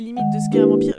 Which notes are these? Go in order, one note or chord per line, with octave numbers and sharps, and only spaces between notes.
D#3 G#3 F#5
A#3 D4 E4 G4 A#4 B4